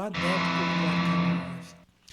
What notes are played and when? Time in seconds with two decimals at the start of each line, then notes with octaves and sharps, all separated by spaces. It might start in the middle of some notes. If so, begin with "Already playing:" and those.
0.15 F2 E3